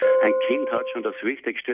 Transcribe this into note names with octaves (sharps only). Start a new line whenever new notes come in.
C5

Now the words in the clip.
ein Kind hat schon das Wichtigste